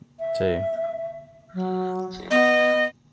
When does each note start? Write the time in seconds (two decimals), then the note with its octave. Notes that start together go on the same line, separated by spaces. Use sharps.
0.19 E5
1.54 F#3
2.31 B3 D#5